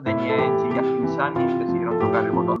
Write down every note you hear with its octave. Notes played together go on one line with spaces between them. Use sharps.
A2 E4
A4
E3 G4
C3 G4
E3
C3 F4
F3
A4
A2 G4
F3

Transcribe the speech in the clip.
Denny Ench y Justin Sunny decidieron tocar el botón